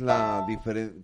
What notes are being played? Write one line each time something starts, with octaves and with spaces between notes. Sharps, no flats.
E5 A5